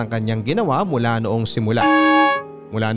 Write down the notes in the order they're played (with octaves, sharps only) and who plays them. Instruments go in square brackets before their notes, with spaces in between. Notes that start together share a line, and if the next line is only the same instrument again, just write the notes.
[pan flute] D#4 [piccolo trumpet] C#5 [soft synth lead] G#5